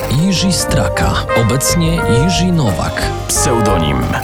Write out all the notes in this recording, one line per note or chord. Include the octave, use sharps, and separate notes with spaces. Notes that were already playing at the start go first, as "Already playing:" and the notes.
Already playing: C5
D4 D5
G4
C5 D#5
C5
A#4 F5
D#5
G4
G#4 D5